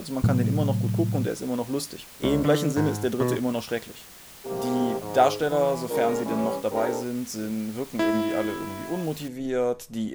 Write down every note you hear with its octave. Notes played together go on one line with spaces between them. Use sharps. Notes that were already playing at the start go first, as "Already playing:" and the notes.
A2 C3 F#3
C#2
D3
G#2
B2
G#2 C3 A#3 G4
G#2
E3
D3 G#3 C#4 F4 A#4
E3 G3 C#4
C4 D4 D#4 G4 A4 A#4
E4